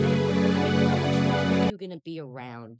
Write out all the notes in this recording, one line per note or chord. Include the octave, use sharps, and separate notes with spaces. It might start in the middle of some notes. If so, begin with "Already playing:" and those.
Already playing: F#2 C#3 F#3 A3 G#4 B4
D5
F#5